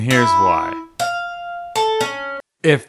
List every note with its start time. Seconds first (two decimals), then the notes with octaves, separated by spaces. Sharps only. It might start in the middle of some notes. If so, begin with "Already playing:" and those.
0.10 E4
1.00 F5
1.76 A4
2.01 C#4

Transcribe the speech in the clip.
here's why. If